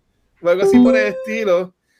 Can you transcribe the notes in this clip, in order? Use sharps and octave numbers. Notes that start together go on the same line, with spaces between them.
G4
B3
C5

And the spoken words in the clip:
o algo así por el estilo.